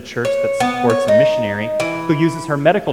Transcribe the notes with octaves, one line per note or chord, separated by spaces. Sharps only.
C#5
B3
C#5
D#4
E3